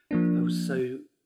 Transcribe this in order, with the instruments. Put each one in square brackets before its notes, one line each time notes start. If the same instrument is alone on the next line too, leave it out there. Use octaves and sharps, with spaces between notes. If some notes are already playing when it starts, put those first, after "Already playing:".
[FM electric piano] F3 A#3 D4